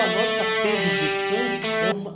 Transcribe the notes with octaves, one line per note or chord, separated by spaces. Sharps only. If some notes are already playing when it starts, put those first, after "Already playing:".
Already playing: A3
G#3
G3
A3